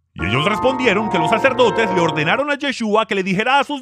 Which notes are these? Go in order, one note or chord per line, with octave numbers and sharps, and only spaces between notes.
A#2 C#6 F6
C6 D#6
A3
A5 C6
D#4
A#5 C#6
A#2
F#5 A#5
A#2
A#5
F5 A5
D#4
A4 C5
A#2 A#4
A#2 A4 C5
A#4 C#5
D#4
D#4